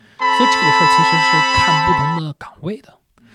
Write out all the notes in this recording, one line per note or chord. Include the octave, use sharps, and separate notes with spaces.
C4 A4 A5 B5